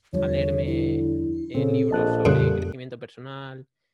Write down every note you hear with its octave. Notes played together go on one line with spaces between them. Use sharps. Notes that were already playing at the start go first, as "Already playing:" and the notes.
E2 D3 F3 G3 C#5
E4
A#2 C#3 C4 A4
A#1 D#5 A5 F#6
F2 A#2 C#3 G3 F#6